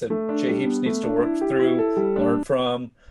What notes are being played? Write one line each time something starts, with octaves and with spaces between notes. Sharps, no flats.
A3
D4
G3
B3
A3
D4
E4
G4
E4
A4
G3
D4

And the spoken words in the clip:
that Jay Heaps needs to work through, learn from,